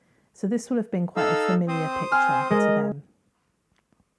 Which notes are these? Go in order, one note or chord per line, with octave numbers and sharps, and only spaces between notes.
D#4 A4 F5 E6
C4 C5 D#6
C4 G#5 F6
G#3 A#4 D#5